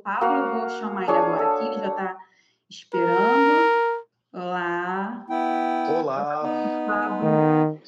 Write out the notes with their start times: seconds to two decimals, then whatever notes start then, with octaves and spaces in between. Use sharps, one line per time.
0.21 A#3 F#4 F5 F#5
1.08 D4 G#4 C#5
1.39 A4
2.95 A#4
5.30 B3 E4 G5
6.43 B3 D#4
7.23 D#3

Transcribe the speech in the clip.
Pablo, eu vou chamar ele agora aqui, ele já está esperando. Olá. Olá. Pablo.